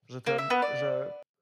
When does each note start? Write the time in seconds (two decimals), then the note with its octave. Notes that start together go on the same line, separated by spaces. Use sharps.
0.26 A#3
0.38 E5
0.50 B3
0.62 D5